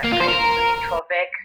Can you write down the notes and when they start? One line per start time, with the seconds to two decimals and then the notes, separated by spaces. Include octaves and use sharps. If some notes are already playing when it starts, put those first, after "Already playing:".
0.04 A#3
0.12 F4
0.20 C5
0.29 A#4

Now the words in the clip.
an allem. Für mich vorweg,